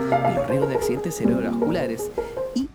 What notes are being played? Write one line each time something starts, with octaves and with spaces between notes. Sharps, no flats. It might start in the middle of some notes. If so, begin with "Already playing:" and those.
Already playing: C3 A#3
F5
F5
C#5
C5
A#4
A#4
G#4
G#4
A#2 G3 C4
A#4
C5
G#4
A#4
C5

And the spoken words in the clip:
y los riesgos de accidentes cerebrovasculares y